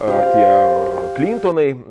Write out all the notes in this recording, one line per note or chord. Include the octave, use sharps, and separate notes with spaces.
G4 C5 F5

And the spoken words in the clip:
tie Clintonai,